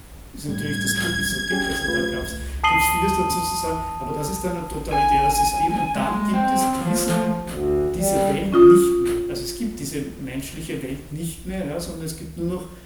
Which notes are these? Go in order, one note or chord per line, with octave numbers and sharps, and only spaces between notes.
F2 A2 G3 G#6
C#4 G4 G#4
A3 F4 B4
A5 D#6 C7 D#7 F#7 G7
G#5
G#3
C4
F3
F3
D2
G3
C#4 F4 D#6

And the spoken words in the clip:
ist natürlich, das Buch ist so dick, also da gibt es vieles dazu zu sagen, aber das ist dann ein totalitäres System und dann gibt es diesen, diese Welt nicht mehr. Also es gibt diese menschliche Welt nicht mehr, ja, sondern es gibt nur noch